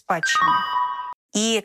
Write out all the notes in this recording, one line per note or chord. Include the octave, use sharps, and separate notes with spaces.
G6
A#6
D#6
C#6
B5